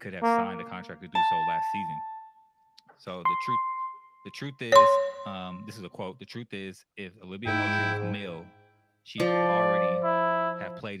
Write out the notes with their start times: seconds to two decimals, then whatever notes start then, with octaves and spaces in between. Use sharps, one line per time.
0.22 A#3
1.15 A5
3.25 C6
4.72 C#5 C6
7.46 G#2 E4 G5
9.20 F3 D5
10.04 E4